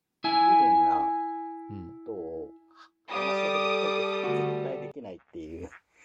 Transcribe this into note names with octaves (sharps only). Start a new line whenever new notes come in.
E4 G#5
G3 A4 D6 D#6
D2 F#4